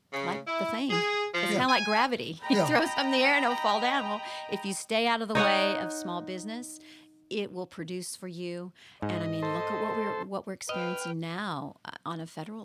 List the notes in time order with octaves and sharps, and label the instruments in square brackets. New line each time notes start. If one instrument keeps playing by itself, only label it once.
[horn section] C#3
E4
G#4
F3
G#5
[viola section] D#5 G5 A#5 B5
[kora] D#4 C#5 D#5 F#5
[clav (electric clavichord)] G#2 [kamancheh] D#5
[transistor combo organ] A4 C5
[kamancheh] B4 G5 [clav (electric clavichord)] D#5 [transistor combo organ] F6